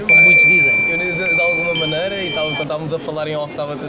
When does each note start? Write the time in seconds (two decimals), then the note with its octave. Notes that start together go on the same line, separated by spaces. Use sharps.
0.09 D7
0.36 D7
1.26 D7
1.75 G7